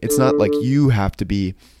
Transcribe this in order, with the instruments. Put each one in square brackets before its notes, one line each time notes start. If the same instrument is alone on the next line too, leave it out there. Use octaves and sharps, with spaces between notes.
[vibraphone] D4 A4